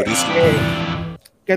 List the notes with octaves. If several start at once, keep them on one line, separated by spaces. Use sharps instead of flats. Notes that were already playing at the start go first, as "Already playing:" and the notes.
F2 C4 D4 F5
E3 E4 G5 B6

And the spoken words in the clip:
eh, ¿qué